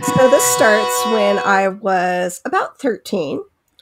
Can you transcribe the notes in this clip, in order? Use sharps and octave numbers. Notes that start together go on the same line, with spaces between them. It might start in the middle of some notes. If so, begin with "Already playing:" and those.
F#4 B4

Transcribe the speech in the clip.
So this starts when I was about 13